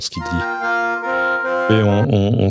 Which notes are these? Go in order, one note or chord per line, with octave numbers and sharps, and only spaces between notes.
C6
A#3 F4 A#5
G5
A#3 F4 F5
C4 F4 A#4
C4 F4 C5
C4 D#4 G4